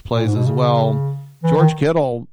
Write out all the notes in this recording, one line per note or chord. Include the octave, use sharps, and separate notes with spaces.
A#2
G#2
B2
C#3
E3
D#3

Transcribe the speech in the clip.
plays as well. George Kittle